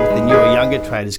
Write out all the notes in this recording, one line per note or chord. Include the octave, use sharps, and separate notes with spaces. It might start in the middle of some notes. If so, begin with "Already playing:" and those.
Already playing: D#4 G#4 B4
G#3
D#4 G#4 B4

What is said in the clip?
with the newer, younger traders